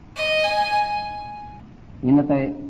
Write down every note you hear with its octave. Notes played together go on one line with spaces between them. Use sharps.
D#5
G#5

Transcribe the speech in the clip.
ഇന്നത്തെ